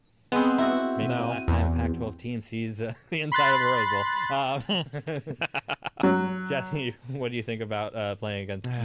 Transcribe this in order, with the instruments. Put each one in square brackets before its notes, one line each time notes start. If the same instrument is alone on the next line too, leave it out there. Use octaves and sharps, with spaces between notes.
[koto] G#3 C4 [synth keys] B3
[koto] E4 F#4
[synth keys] D#7
E2
B5 C6 F#6 A6
[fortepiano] F#3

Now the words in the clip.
Maybe the last time a Pac-12 team sees uh, the inside of a Rose Bowl. Um, Jesse, what do you think about uh, playing against